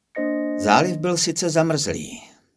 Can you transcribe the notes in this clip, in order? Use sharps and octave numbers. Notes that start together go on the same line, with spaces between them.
A#3 D4 C5 D#5 A#6 C#7